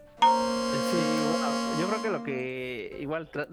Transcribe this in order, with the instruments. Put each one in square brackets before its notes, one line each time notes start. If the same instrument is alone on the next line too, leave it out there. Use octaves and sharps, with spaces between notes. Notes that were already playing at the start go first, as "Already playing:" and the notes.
[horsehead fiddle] A#3 [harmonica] C#4 C6 [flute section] C5 [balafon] A#5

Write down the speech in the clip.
Sí, bueno, yo creo que lo que igual,